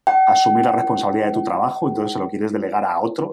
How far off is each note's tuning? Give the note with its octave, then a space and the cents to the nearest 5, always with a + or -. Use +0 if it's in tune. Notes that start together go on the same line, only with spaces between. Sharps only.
F#5 +45